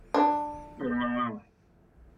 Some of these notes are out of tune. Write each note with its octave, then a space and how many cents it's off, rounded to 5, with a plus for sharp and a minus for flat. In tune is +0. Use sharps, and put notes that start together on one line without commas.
D4 +15